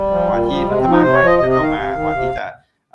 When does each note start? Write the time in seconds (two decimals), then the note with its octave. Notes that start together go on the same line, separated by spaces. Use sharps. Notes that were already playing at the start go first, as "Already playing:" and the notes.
Already playing: G3
0.10 F3
0.30 A#2
0.47 F3
0.65 C3 G#3
0.78 C4
0.84 F3
0.90 D#4
1.02 C3 C5
1.13 C#5
1.21 F3 D#5
1.38 C3 D#5
1.51 D#5
1.56 D#3
1.63 F5
1.75 C3
1.92 D#3
2.12 C3